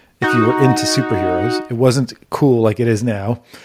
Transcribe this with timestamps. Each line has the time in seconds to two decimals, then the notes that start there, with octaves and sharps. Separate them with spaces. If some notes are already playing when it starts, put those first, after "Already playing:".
0.22 D#4 F#4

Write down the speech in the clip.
if you were into superheroes, it wasn't cool like it is now.